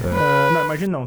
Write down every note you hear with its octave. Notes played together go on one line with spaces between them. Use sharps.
B4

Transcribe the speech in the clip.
Ah, não, imagino não.